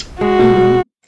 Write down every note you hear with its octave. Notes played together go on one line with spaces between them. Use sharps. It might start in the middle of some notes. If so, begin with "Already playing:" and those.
G#3 F#4
B2
B2